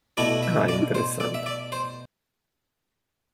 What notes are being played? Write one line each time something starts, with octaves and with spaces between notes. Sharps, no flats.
B2 A3 E4 D5
E5
D5
C5
D5
E5
D5
C5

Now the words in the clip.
Ah, interessante.